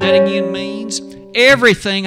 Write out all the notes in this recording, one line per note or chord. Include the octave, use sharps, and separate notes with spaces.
G3 C#4